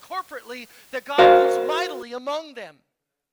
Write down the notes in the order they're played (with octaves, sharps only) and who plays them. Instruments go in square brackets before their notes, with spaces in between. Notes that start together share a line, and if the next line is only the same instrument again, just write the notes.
[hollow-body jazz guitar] F#4 A#4 C5 F5